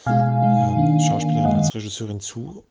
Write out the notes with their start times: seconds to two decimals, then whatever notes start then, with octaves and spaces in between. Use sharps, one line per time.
0.06 B2 G#3 D#4 F5 G#5
0.42 B2 G#3 D#4
0.76 D#3 A#3 D4
1.11 D#3 A#3 D4
1.45 F#2 D#3 G#3 D#5 F#5